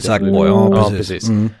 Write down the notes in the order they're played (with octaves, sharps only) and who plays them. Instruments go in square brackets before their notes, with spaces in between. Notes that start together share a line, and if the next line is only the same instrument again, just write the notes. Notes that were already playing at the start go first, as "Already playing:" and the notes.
[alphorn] G3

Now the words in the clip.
Sackboy, ja Ja, precis. precis. Mm.